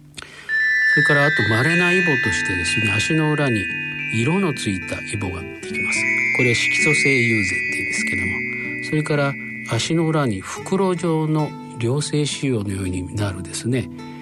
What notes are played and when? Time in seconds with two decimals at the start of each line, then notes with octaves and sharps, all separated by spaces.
0.49 A6
0.60 B6
0.71 B6
0.82 A6
0.93 G#6
1.07 G#6
1.23 G6
1.36 A#6
1.48 B6
1.60 B6
1.70 D#7 F7
2.68 D#7 F7
3.92 D#7
3.99 D7 E7
5.74 C#7 D#7
5.89 C7 D7
6.03 B6 C#7
6.18 C7 D7
6.40 D7 E7
6.61 C#7 D#7
6.77 B6 C#7
6.91 C7
7.49 B6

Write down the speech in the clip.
それからあと稀なイボとしてですね足の裏に色のついたイボができますこれ色素性遊勢っていうんですけどもそれから足の裏に袋状の良性腫瘍のようになるですね、